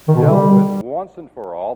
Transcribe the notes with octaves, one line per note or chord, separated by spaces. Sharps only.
D#3
B2
D3
G3